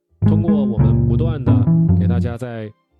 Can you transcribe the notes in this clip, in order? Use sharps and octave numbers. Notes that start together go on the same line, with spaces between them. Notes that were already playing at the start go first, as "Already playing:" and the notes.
G#1 G#3
G#3
F#1 C#2 A#2
G2 A#2 B3 C#4
E3
F#2 F3